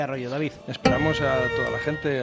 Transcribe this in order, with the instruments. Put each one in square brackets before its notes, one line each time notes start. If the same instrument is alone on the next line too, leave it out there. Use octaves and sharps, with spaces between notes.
[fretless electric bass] G#1 D2 A2 [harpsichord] C4 [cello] A#4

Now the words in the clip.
Arroyo. David. Esperamos a toda la gente.